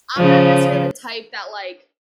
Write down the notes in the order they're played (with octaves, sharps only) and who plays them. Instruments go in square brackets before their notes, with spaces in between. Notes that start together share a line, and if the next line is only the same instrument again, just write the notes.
[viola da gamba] C#3 F3